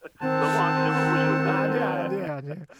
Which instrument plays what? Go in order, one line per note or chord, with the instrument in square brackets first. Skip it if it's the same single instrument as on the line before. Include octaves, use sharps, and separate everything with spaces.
[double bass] D#3 [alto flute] C4 [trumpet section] C5 F#5 A5